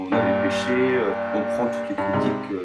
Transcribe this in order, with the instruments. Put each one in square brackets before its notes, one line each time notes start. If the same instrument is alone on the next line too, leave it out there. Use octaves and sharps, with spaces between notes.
[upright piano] G2 A#2
G2
G#2 C3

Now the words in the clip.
on avait péché. euh. On prend toutes les critiques,